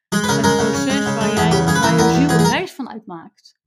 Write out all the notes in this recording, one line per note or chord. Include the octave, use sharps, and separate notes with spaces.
G#3 G#4
B4
C#3 A#4
G#3 A#4
C#3
C#4
G#3
C#3
G#3
E2 G#4
C#3 G4
C#3 G#4
B4
E3 A#4
E2 A#4
E2
E2 G#4
G#4
A#4